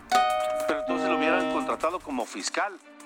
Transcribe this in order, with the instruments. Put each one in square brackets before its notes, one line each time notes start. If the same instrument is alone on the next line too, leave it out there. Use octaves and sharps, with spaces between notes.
[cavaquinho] D#5 F#5
[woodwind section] D#3 C4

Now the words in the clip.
Pero entonces lo hubieran contratado como fiscal,